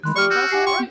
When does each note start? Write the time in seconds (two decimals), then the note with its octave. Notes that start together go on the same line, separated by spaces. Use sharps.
0.03 D#3 B5 C6 F#6
0.16 G4 D5 C#6 F6
0.31 F#4 E6 F6 G6
0.51 G4 F#5 G#5 C7
0.66 G5 C6 C#6